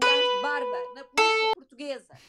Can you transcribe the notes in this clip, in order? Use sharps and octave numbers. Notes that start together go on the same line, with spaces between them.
B4
A4